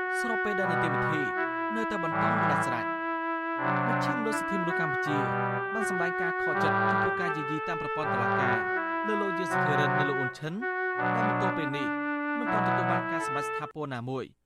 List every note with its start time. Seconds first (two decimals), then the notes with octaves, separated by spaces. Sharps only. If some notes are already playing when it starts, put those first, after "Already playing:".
Already playing: F#4
0.62 B2 G3
1.36 E4
2.10 A2 E3 G3
3.58 C3 F#3 D4
4.31 E4
4.68 F#4
5.05 B2 G3 G4
5.80 F#4
6.53 A2 G3 G4
7.27 A4
8.01 A2 G3 G4
8.38 F#4
8.75 E4
9.50 C3 F#3 F#4
10.61 F#4
10.97 B2 F#3 D4
11.71 D4
12.45 B2 F#3 E4
13.19 A4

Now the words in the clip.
ស្របពេលដែលនីតិវិធីនៅតែបន្តមិនដាច់ស្រេចមជ្ឈមណ្ឌលសិទ្ធិមនុស្សកម្ពុជាបានសម្ដែងការខកចិត្តចំពោះការយាយីតាមប្រព័ន្ធតុលាការលើលោកយើងសធិរិននៅលោកអ៊ុនឈិនដែលមកទល់ពេលនេះមិនទាន់ទទួលបានការសម្រេចស្ថាពរណាមួយ